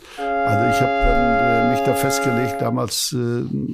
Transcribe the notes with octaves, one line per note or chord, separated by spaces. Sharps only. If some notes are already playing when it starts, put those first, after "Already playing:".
C#4 G#4 F5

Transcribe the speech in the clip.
Also ich habe dann äh, mich da festgelegt damals äh,